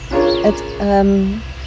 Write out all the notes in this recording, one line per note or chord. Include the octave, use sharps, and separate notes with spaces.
C#4 D4 F4 G#4 A#4 C#5